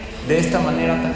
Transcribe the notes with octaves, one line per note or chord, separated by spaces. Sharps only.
E3 G#3 B3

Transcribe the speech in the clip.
de esta manera tan